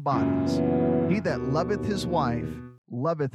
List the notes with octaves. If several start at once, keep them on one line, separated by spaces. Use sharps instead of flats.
F#2 A#2 C#3
E3 F#3 B3
D#2 B2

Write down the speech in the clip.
bodies. He that loveth his wife loveth